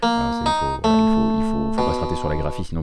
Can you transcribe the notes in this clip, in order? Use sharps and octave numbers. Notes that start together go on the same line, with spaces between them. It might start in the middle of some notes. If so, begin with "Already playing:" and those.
A#3
D#4
A3
B2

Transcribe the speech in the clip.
Alors il faut, il faut, il faut, faut pas se rater sur la graphie, sinon